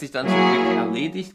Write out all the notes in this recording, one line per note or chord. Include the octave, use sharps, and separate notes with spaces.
F#3 A#3 E4 G#4 C#5